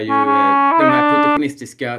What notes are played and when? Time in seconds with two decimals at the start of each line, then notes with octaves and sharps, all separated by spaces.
0.09 C#4
0.25 C#4
0.72 E4
0.80 D#4
0.89 D4